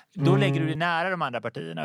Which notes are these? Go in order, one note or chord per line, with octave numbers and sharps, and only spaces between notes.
C#3